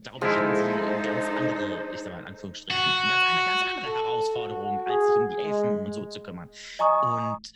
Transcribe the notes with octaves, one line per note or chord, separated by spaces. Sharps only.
F3 G#3 D#4 E4 A4 C5
F#4
A4
F#4
G#4
G#3
D#5 G#5 A#5 C#6 D#6